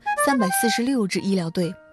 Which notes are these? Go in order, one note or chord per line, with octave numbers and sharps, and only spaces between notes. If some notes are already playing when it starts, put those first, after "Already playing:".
G#5
D5
C#5
C5
G5